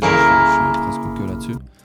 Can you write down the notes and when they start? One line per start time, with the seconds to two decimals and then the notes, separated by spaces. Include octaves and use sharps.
0.02 C#3 A#3 E4 A#4